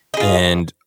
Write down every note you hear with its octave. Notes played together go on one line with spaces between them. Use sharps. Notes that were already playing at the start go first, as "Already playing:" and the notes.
F4 G#4 D#5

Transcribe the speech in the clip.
and